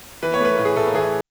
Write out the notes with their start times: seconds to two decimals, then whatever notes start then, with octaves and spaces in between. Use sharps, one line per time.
0.23 E3 B4
0.34 C#5
0.41 A3 B4
0.59 A2
0.65 G#4
0.76 A2 A4
0.94 E3 G#4